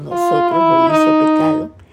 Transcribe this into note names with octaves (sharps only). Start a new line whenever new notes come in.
F4
E4
D#4